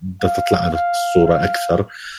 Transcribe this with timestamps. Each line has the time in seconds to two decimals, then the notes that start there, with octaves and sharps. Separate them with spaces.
0.22 F5
0.74 F5
1.25 F5